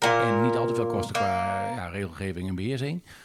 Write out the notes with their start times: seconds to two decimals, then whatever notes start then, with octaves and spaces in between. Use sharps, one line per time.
0.02 A#2 A#4
1.15 A#3